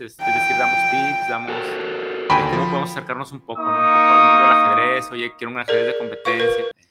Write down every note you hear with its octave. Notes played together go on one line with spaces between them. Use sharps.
G5
F#4 A4 A#4
D#2 D3 G5 G#5 B5
F3
A#3 D#4 C#6 D#6
G#4 A#4 D5
F4 B4 F5 C#6
A#4